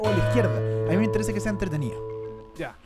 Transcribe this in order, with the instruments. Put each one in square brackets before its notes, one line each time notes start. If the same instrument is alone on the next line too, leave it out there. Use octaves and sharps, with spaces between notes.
[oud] A2 D#4 B4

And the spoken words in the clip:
o a la izquierda. A mí Ya. me interesa que sea entretenido. Ya.